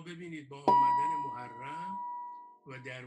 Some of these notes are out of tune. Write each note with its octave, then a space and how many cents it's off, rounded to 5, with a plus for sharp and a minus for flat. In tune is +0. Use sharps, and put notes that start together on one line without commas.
B5 -30